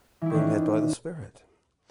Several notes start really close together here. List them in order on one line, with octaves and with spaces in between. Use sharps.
E3 E4 D#3 D4 C#4